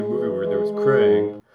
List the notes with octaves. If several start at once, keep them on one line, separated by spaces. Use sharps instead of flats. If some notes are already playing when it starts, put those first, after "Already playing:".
Already playing: G#3
E3
G#3
G#3
G#2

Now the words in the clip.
a movie where there was Krang.